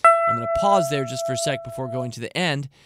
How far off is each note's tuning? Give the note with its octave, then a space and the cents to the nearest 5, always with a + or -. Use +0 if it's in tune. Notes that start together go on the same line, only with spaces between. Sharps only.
E5 +25